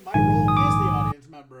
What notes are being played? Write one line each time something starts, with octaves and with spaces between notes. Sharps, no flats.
A#1 G#2 D#3 G#5
D#6
D6